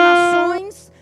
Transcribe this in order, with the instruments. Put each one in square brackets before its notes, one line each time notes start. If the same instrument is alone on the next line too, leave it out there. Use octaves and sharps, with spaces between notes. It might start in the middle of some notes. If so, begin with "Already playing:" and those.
Already playing: [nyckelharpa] F4